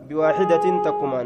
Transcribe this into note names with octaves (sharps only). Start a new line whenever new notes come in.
G#4